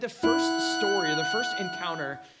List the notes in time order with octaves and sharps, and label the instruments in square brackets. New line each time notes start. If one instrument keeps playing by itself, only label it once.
[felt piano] E4 [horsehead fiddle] F#5 [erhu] F#6